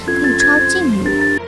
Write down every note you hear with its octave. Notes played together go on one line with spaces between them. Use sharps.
C#4 F4 A4 G#6
A6
G#6
D4 G4 A6
A6